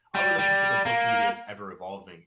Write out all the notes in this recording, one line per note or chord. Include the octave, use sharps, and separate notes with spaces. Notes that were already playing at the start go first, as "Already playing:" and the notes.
G3
G3
A#3